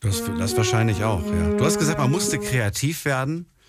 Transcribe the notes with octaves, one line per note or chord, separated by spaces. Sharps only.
A#3
F#4
A#3
G#3